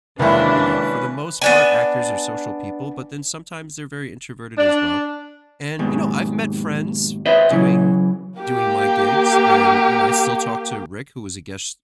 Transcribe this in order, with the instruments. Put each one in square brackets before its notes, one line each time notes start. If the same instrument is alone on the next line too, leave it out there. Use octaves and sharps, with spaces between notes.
[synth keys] C3 D#3 G#3 [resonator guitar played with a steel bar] A#3 E4 [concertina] C#4 B4 [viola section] D4
[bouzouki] B3 D4 G#5
[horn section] D4
[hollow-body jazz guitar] D#2 G#2 B2
B4 C5 D#5 E5
C#3 E3 F#3
[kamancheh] A#3 G4